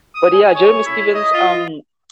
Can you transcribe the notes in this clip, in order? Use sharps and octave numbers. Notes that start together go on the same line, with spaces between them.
D#6
G#5
C#5
E4
D#5
F4